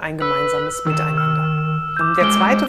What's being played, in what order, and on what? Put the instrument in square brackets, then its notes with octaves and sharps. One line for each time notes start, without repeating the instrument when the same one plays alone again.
[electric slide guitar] B4 [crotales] E6
[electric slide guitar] D#3 [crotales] E6 E7
[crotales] E6 F6
D6 G6
[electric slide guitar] G#3 A3 F#4 [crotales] D7 G7